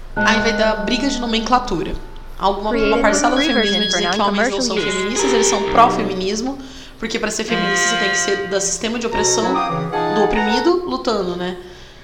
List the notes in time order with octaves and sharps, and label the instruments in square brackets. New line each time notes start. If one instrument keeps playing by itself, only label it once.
[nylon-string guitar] G#3 C4 [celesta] A5 F#6
[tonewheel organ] C#4
D4
G#6
[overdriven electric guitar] G#3
[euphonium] G4 [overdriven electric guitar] G#4 A#4
[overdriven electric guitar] B1
[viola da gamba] F3
[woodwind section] F2 B2 A#5
F#3 E4
F5 G5 D6 D#6
C#3 E3
D#4 F4 G#4 F#5 G#5 A5
A4 B4 F#5 A#5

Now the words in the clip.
Aí vai dar briga de nomenclatura. Alguma uma parcela do feminismo for que homens não são use. feministas, eles são pró-feminismo, porque para ser feminista você tem que ser do sistema de opressão do oprimido lutando, né?